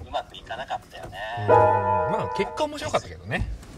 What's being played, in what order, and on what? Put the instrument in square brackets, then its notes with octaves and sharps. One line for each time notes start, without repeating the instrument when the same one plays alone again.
[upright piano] A#4 B4 D#5 G#5 A5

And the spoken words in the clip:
うまくいかなかったよね、うん。まあ結果面白かったけどね。